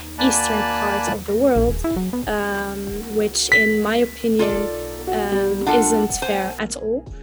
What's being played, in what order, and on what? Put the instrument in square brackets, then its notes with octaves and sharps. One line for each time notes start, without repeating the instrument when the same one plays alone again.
[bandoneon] A#3 D5 G#5 A5 B5 F#6
[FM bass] A#1
D#1
E4
F#3
B3
[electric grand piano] B6
[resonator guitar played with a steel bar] F4 A4 D5
[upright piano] F#4
G3
[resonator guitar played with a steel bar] D4 F4 A4 [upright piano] F#5 A5
[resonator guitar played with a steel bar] C5 G#5